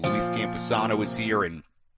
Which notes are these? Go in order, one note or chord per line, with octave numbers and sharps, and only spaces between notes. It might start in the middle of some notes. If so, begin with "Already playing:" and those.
A#2 F3
A#2
A#3
C3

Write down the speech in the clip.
Luis Campusano was here and,